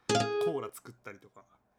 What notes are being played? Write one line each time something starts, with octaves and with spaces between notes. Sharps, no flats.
G#4
F5
G#4